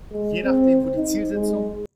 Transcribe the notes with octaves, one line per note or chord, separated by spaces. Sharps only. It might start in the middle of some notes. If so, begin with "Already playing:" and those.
G#3
C4
D#4
G#3